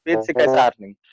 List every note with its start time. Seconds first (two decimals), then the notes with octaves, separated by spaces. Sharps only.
0.14 A2
0.35 B2
0.47 C3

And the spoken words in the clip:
पेज से कैसा अर्निंग?